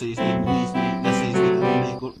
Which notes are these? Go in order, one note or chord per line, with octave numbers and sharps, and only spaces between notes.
F#3 A3 C4 E4
F#3 B3 F#4
F#3 C4 E4 G4
B2 G3 C4 G4 B4
C3 F#3 A3
C3 G3 B3